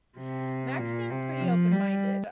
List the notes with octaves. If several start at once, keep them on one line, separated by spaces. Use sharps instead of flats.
C3
A#2
C3
F3
G3